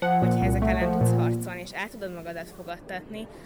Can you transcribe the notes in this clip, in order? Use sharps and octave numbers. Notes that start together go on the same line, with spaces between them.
F3 F#5
A#2
C2
A3
F3
A#2